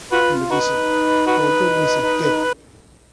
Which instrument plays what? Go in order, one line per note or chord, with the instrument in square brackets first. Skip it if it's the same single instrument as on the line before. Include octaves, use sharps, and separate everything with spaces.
[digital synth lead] F4 [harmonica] F#4 B4
[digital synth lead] D#4 [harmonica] F#4 B4
[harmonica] F#4 B4
[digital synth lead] D#4